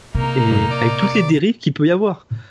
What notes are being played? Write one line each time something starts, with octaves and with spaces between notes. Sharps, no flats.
C3 A#3 D#4
D5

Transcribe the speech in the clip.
Et avec toutes les dérives qu'il peut y avoir.